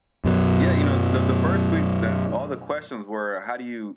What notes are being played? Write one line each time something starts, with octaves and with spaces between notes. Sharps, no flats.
F#2 B2 F#3